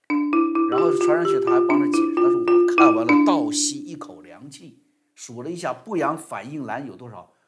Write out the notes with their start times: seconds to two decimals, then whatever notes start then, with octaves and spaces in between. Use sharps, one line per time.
0.10 D4
0.33 E4
0.55 E4
0.72 G4
0.78 F4
1.01 F4
1.25 G4
1.47 F4
1.70 D4
1.94 E4
2.17 F4
2.48 F4
2.78 E4
3.09 D4